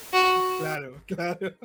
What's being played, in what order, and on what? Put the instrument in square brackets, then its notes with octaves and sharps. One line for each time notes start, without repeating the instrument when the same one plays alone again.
[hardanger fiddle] F#4